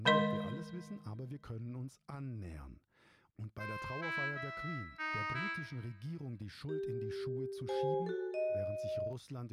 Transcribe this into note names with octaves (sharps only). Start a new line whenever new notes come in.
D#3 G#3 A#4 D#5 C6
C5
E4
E5
D#4
E4
G4
G4 C5 G#5
F#4 A4
D#5